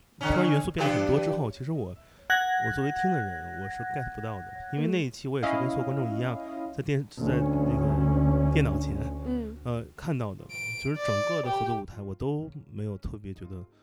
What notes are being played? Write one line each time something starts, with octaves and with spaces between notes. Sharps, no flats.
D3 C#4
E3 D4 G4
F#5 F#6 G#6 A#6
C#4 E4 D#5 F5
D2 C#4
D7
D5
G4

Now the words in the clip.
突然元素变得很多之后，其实我 我作为听的人，我是 get 不到的，因为嗯。那一期我也是跟所有观众一样，在电是在那个电脑前嗯。呃看到的，就是整个的合作舞台我都没有特别觉得